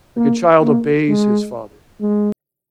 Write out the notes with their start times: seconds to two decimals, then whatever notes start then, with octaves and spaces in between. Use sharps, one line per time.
0.17 A#3
0.62 A#3
1.09 G#3
2.01 G#3